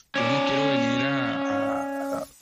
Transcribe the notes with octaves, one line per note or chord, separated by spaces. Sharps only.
C#4 D5